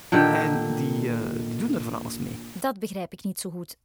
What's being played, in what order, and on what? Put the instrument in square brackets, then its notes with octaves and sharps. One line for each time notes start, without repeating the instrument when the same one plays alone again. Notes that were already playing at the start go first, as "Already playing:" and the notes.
[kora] A#2 D3 D#3 G4